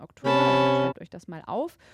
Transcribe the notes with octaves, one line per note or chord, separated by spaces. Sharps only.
C3 C#4 A5 B5